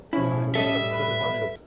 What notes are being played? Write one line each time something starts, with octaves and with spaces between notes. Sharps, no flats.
B2 F3 C#4 E4
A2 G3 A4 D#5 E5
B4